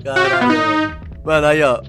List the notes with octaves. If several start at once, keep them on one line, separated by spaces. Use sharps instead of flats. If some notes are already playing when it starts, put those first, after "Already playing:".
F#4
G4
F4
B3
D#4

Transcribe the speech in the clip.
Caralho, velho. Mano, aí, ó.